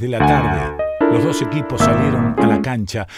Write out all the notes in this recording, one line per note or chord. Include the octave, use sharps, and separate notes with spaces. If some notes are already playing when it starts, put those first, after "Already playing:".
D2 F#5 G#5
D#5
D4 E4 F4 A4 A#4
G#1 A#3 E5 E6
G#3 A3 C#4 F4 G#4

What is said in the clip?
de la tarde, los dos equipos salieron a la cancha